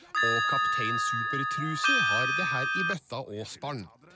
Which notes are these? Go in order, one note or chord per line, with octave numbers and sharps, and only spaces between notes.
D#6 G#6 A6
D6 G6 D#7 G7